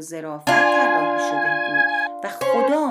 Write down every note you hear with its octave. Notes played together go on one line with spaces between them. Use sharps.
D4 F4 G#5
C#4 C5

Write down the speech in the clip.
ظرافت طراحی شده بود و خدا